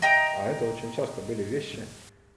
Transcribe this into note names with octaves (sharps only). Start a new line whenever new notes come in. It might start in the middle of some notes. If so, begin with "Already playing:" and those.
D#5 G5 A#5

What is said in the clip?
А это очень часто были вещи